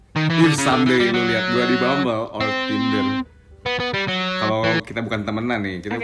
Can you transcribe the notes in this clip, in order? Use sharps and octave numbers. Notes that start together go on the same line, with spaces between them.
D#3
E3
D3
C#3
D3
E3
G3
F#3
C4
B3
B3
G3
F#3
E3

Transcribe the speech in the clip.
If someday lu lihat gua di Bumble or Tinder, kalau kita bukan temenan nih, kita Oke.